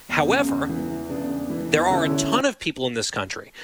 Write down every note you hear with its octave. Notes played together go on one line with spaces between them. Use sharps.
E2
C#3
E2
E3
E2
C#3 B3 D4
E2
E3
E2
D3 C#4 E4
D3